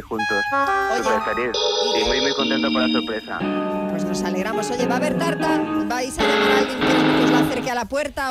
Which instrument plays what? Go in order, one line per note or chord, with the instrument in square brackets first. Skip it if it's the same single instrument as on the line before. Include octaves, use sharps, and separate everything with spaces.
[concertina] G#5
C#4
G4
A3
D#6
[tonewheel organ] G#4 A4 B4 D5 G#5 A#5
A#3 D#4
[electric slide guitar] F#3 G3 A3 D4 F#4 D#5
D3 G#4
B2 F#3 G#3 A3 B3 C4
E3 C#4 G#4
D#4 G4 A4
A2 D#4
A3 D4 G#4
D#3 C4 D#4 G#4 A4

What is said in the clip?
juntos. Súper feliz. ¿y Y, muy, muy contento por la sorpresa. Pues nos alegramos. Oye, ¿va a haber tarta? ¿Vais a llamar a alguien que es lo que os la acerque a la puerta